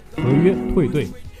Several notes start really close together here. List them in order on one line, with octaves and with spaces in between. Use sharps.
D#3 G#2 F#3 B2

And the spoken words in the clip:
合约退队。